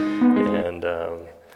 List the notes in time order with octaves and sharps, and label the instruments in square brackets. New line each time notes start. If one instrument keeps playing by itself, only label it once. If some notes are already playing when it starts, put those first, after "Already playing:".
Already playing: [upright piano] G#3 D#4
[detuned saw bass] B3
[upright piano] G#3